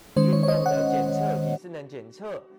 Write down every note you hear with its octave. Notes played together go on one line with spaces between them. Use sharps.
D#3 G#3 C#4 C5
C#5
C#5
D#5
F#5